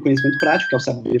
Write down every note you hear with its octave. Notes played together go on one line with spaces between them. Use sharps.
G#6
G6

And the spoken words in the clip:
conhecimento prático, que é o saber